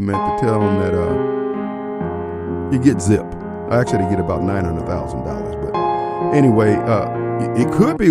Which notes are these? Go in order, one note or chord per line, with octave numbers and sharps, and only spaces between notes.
G#3 G#5 C6
G#3
C3
G#3
F2
F2
F2
G#3
F3 F5 A#5
A#2
C2
G#3
F3 G#5 C6
F3
A#2
A#2
D#3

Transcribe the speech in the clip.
meant to tell them that you get zip. Actually, they get about nine hundred thousand dollars. But anyway, it could be